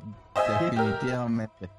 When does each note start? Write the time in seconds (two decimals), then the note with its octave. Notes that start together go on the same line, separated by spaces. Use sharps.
0.36 C5 D#5 E5 G#5
0.76 G4 A#4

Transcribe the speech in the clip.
Definitivamente.